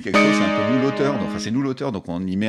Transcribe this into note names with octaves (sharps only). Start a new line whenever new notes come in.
G#3 D#4 D5 D#6 C#7 D7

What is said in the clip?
quelque chose, c'est un peu nous l'auteur, enfin c'est nous l'auteur, donc on y met